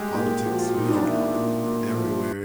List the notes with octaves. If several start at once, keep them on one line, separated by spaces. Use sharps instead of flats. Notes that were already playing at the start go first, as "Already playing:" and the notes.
Already playing: G#3 G4
A#2 G4
F3 F#4
F4
A#2 D#4
D4
A#2 E4
A#2
A#2
F3